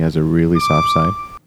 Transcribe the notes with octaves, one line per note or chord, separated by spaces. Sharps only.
D6